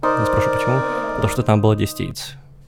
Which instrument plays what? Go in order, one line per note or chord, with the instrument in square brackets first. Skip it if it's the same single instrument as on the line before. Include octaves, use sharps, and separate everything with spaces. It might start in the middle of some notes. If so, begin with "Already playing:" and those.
[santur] D#4 C5 [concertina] A#4 D5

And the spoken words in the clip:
Я спрошу, почему? Потому что там было 10 яиц.